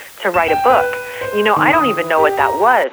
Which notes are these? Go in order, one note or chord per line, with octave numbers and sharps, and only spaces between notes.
E7
G5
B4
C5
D#3
D#6
G4
A#5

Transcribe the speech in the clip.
to write a book you know, I don't even know what that was.